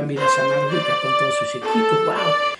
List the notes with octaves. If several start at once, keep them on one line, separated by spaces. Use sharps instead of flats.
C5
D5
A4
D5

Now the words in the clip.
miras analógica con todos sus equipos, wow.